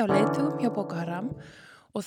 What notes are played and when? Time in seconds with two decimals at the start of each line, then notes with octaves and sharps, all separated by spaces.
0.09 D3 E3 C#4 D5